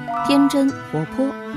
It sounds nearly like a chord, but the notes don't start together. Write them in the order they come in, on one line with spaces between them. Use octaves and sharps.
F5 A#5 D6 E6 B5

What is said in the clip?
天真活泼，